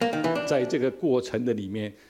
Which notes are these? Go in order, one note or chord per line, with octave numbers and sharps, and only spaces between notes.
A#3
D#3
E3
D4